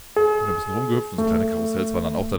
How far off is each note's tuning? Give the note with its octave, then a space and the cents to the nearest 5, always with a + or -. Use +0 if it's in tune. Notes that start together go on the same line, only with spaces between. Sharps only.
G#4 +35
A3 +15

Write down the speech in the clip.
ein bisschen rumgehüpft und so kleine Karussells waren dann auch da.